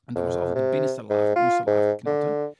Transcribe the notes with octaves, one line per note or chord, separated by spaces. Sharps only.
F2
C3
G#2
F4
G#2
D3